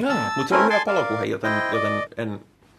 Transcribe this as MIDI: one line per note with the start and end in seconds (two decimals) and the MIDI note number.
0.09 0.46 81
0.09 0.46 88
0.51 0.67 57
0.51 0.67 60
0.51 0.67 61
0.51 0.67 64
0.51 0.67 70
0.70 0.82 80
0.70 0.82 81
0.70 0.82 84
0.87 1.23 70
0.87 1.23 74
0.87 1.23 77
1.44 1.73 64
1.44 1.73 72
1.44 1.73 75
1.44 1.73 79
1.73 2.03 74
1.73 2.03 75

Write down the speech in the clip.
Jaa. Mutta se oli hyvä palopuhe, joten, joten en,